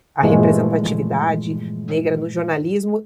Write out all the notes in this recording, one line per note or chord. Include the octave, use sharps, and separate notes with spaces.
G2 A#2 E3 F3 G#3 A3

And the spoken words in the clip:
a representatividade negra no jornalismo